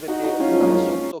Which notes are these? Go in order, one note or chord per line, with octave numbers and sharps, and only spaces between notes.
D#4 F#4
D#4 F#4
C#4 F4
F3 G#3
F#3 A#3
C#4 F4